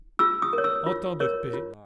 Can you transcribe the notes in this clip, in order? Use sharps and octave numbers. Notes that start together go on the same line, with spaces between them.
F4 E6
D#6
A#4
C#5
E6
F4
A#4 C#5
F4